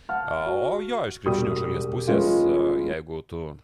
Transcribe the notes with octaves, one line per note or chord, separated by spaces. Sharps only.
F5 F#5 A5 F6
F#4
E1 G3 F#4 G4 D#6
F3 G3 G#3 B3 C#4 F4